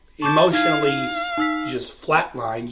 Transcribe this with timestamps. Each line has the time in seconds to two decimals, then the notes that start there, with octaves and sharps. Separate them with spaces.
0.22 A5 C#6 D6 G6
0.53 D#4 E4 F5 G#6
0.85 F5
1.38 D#4 E6 B6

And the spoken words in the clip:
emotionally just flatlined.